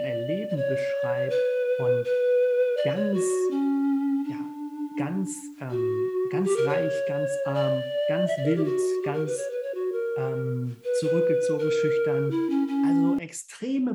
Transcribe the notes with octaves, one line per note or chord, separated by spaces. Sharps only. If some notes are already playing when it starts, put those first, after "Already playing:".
Already playing: D5
D5
C#5
B4
B4
D5
C#5
F#4
C#4
D4
F#4
G4
A#4
C#5
D5
E5
D5
A#4
G4
F#4
G4
A#4
B4
C#5
B4
C#5
F#4
A#4
B4
B4
A#4
E4
C#4
C#4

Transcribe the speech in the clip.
Erleben beschreibt von ganz ja, ganz, ähm, ganz reich, ganz arm, ganz wild, ganz ähm, zurückgezogen, schüchtern. Also extreme